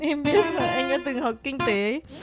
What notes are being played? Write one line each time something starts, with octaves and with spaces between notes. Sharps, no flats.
D4
F4
E4
F4
F4